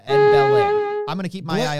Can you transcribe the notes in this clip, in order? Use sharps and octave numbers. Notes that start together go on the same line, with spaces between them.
G#4